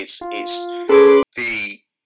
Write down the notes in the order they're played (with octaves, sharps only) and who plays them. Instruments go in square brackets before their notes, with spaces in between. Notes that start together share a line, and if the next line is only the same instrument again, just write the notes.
[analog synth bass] F4
[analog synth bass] C#4 [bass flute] G#4 [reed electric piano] A4 A5 G#6 [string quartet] B4 C6 D6